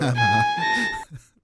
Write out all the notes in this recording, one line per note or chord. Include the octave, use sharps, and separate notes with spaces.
G#5
A5 A#6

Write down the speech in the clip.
Ah bah.